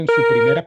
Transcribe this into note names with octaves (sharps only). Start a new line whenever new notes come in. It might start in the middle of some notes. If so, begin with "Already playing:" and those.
A#4